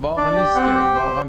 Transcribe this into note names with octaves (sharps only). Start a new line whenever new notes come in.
D4 D5
G4
C4 F#5
G4
C5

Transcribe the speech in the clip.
باغ نیست که باغم